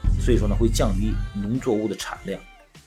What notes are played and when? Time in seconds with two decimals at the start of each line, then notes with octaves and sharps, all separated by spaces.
0.04 E1 G2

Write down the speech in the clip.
所以说呢会降低农作物的产量。